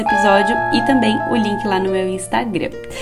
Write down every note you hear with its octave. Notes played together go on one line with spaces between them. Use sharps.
G#5 A5 G#6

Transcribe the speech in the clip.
episódio e também o link lá no meu Instagram.